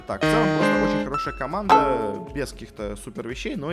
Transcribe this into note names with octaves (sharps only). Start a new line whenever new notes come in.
D#3 D#5
G#3 D4 C5
E6
C#3 A3 A4